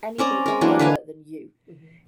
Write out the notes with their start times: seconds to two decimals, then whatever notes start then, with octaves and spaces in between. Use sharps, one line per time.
0.18 C4 C#4 D5 A#5
0.46 G#3 A#4
0.61 E3 F#3 A#3 D4
0.79 D3 B4 F5 G#5